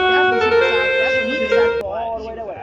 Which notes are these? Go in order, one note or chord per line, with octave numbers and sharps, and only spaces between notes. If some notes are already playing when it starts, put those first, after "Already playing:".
Already playing: F#4
A#4
A4
A#4
C5
A#4